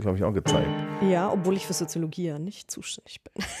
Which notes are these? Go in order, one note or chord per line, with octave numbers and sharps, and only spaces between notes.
D3 D#3 G#3 A4 F#7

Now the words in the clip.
glaube ich auch gezeigt. Ja, obwohl ich für Soziologie ja nicht zuständig bin.